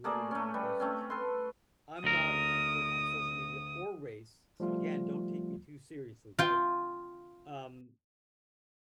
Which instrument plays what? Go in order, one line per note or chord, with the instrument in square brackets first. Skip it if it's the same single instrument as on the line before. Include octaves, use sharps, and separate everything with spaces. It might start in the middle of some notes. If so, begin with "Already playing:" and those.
[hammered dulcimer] A3 A#3 G#4 D5
A3 C#4
G3 B4
A3 C4 C#4
A4 B4 C6
[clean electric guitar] D2 A#4 [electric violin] D#6
[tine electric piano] F3 G3 A3 F4
[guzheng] F4 G5